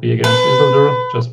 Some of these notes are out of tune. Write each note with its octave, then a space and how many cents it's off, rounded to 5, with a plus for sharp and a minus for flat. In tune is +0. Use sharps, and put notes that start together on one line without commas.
B4 +30